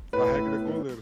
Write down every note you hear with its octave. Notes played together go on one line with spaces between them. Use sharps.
A2 B4
A2
B3